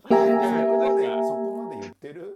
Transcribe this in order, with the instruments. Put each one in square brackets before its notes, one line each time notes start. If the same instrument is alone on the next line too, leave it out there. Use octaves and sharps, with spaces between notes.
[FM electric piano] A#3 G4 E5 G#5 A#5